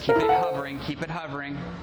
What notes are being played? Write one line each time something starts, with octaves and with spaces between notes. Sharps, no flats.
A#4
E4
A4
F#5
C5